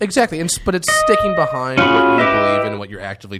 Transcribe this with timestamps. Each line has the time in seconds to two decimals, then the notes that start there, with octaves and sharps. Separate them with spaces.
0.88 D#5
1.78 C#4 F4 F#4 G#4 B5
2.18 E4 G4 B4 D#5 E5